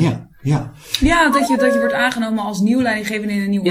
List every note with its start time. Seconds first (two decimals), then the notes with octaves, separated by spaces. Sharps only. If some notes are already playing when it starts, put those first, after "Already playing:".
1.32 C#6
1.40 F5
1.49 A#5
1.57 C#5